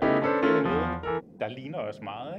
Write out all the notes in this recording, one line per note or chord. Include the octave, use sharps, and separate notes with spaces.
C#3 A3 B3 D#4 E4 G4
C#4 D4 A4 B4 C5
A3 C#4 F4 A4 A#4
E2 F3
E3 A4 A#4